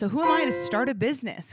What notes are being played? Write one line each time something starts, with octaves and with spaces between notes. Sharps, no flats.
F4 C5 B5